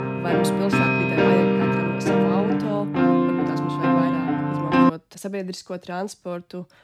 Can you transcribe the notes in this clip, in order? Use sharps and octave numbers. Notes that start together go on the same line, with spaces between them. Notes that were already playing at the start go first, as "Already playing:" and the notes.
Already playing: C3 G3 A#3
D#3 G3 A#3
C3
D#3 G3 A#3
C3
D#3 G3 A#3
D3
F3 C4 F4
D3
F3 C4 F4
D3
F3 C4